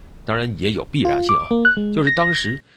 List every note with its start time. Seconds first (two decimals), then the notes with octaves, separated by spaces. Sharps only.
1.05 F4
1.29 D6
1.51 A#3
1.65 F#6
1.77 G#3
2.07 A#6